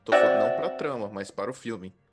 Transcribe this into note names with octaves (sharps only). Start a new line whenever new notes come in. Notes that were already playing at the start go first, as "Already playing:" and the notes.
C4 F#4 D5 E5